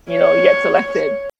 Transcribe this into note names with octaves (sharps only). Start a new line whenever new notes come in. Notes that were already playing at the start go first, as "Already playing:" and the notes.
C#5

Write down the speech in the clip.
you know you get selected.